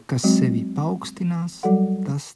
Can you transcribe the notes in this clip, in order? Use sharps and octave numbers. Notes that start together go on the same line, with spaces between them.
F#3 G#3 C4 F#4
F#3 G3 F#4 A4 F#5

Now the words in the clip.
kas sevi paaugstinās, tas